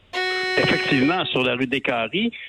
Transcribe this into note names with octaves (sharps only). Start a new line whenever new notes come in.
F#4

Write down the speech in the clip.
Effectivement, sur la rue des Caries,